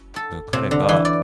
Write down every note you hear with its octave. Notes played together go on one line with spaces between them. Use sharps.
A4
C3
D3
E3
D5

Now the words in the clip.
彼が